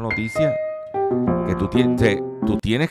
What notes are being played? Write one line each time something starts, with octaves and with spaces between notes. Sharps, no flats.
C7
D#5
G4
B2
A#1
B2
C3
A2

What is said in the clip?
noticia que tú, tú tienes